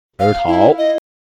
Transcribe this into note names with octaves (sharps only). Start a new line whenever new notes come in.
F5
E4
D#5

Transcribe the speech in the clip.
而逃。